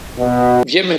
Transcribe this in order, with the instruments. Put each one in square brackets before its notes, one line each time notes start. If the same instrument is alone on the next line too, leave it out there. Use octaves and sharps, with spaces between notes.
[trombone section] B2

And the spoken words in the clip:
Wiemy